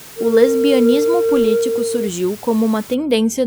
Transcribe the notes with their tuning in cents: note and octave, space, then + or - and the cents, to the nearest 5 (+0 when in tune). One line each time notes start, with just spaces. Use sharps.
A#4 -25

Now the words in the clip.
o lesbianismo político surgiu como uma tendência